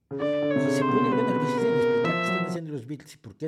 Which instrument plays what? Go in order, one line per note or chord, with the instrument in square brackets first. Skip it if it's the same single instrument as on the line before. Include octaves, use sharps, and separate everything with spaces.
[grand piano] C#3
[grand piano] D3 [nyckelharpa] D5
[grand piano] D3
[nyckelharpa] C#5
[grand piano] C3
C#3
[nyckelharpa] C5
[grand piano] B2
[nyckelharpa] B4
A#4
[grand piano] F3 [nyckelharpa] E5
[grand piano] F#3